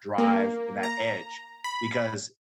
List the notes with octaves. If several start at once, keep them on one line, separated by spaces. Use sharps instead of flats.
A#3
A#5
B5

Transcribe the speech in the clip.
drive and that edge because,